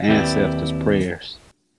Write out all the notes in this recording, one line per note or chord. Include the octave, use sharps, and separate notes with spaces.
D#2 C4 E4 G4 B4 D5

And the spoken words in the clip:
ancestors' prayers